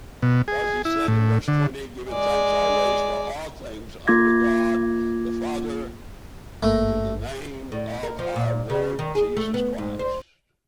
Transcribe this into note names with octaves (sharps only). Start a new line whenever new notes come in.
B2
G#4
E4
A2
D3
G#3 D5
A#3 F4 D6 G#6 A#6
G#1 G2 A3 A#3
A2
A#3
F3
A#2
C#3
D#3
G#4
A3
B3
G#2
C5